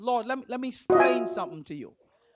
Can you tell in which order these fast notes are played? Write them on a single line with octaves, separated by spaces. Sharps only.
F#4 D#5 F4 E5 G#5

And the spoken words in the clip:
Lord, let me, let me explain something to you.